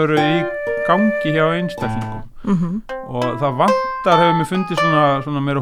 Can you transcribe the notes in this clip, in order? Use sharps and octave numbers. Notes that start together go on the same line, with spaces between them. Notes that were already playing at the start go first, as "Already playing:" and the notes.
F4 D5 G5
A#4
A2 A5
C4
E4
C5
A4
G#4
D5